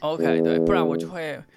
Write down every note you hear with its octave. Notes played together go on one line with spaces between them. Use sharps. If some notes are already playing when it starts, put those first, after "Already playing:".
E2